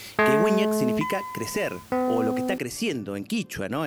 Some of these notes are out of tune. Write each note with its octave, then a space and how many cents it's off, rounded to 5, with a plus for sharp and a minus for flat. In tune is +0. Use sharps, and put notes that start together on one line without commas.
A3 -40
B5 +40
B3 +45